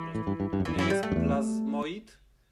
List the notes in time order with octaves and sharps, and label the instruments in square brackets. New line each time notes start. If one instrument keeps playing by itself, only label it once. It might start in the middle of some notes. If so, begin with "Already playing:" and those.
Already playing: [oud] E3
[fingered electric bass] A2
G2
G2
G2
F#2
[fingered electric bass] E2 [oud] E3
[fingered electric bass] F#2 [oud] E3
[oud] G3
A3
[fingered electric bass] F#2
E2